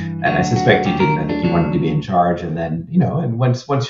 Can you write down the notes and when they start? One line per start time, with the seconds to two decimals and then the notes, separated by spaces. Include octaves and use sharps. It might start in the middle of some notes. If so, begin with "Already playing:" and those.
Already playing: G2 E3
0.26 D2 D3 F#3 F#4
0.56 F#4
0.85 D2 D3 F#3 G4
1.00 A#4
1.29 D4
1.44 D2 D3 F#3 D4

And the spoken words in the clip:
and I suspect he didn't. I think he wanted to be in charge, and then, you know, and once once